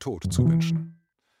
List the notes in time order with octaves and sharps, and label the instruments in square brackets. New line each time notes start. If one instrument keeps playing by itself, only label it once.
[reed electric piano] F#2
F2
B2
E3